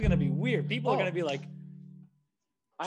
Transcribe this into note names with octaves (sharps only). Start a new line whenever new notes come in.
D3 F#3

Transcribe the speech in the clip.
gonna be weird. People are Oh. gonna be like, I